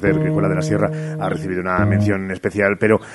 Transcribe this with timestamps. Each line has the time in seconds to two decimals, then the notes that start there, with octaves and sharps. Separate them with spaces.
0.06 D#3
1.78 G#2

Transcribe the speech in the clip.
de Rijuela de la Sierra ha recibido una mención especial, pero